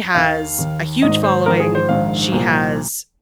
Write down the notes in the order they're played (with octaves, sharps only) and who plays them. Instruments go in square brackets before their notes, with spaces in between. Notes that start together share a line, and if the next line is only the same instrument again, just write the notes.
[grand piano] D#2 D#3 F5
D#2 D#3
G#1 G#2 D#3 D#5
C5
G#1 G#2 F3 A#4
G#4
C5
A#1 G#2 D#3 F5
C2 A#2 F3